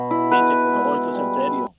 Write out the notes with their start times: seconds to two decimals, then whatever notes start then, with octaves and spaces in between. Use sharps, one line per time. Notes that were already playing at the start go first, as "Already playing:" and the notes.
Already playing: B2
0.11 E4
0.31 B2 B4
0.73 G#3
1.15 G3